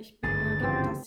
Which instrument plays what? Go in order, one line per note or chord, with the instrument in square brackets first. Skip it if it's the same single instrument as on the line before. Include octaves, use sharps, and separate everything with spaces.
[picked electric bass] G#1 D2 G2 [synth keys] G#4 [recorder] A6
[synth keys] C#3 E3 B3 [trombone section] F3 C4 G4